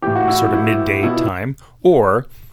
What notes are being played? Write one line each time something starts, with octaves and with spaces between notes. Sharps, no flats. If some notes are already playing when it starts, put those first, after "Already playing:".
A2 E3 G4
F#4
E4
E4
B2 E4